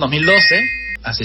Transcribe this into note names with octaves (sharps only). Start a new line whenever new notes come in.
A#6
C7
D#7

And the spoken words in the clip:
2012, hace